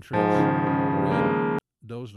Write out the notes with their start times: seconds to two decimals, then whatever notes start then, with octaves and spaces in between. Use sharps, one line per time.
0.13 G#2 F3
0.35 C#3
0.39 D#3
0.52 G#2
0.67 C#3
0.92 G2 F3
1.11 A#3
1.19 G#3